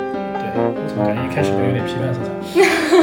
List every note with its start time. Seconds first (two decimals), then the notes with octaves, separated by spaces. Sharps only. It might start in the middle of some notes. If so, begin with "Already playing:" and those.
Already playing: G#3 C4 G4
0.14 G3
0.35 G4
0.55 A#2 C4
0.76 G#3
0.96 G#2 G#3
1.17 F2
1.37 G2 G4
1.58 C4
1.79 F3
2.00 F3
2.20 G3
2.41 G3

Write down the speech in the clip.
对我怎么感觉一开始就有点批判色彩？